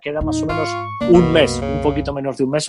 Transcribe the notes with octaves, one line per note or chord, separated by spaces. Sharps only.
E2 A#2 D#4
G#2 F4 C#6
E1 B2 A#3 D4
C2 F#2 B2
C#3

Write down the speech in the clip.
Queda más o menos un mes, un poquito menos de un mes.